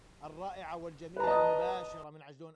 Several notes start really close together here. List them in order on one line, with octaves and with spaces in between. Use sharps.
B4 A#5 A5 D#5 D#6